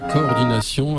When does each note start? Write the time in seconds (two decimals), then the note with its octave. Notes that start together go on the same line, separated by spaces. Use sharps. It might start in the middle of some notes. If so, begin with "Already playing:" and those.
Already playing: F2 C#3 F5
0.09 D#5
0.29 A#4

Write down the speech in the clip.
coordination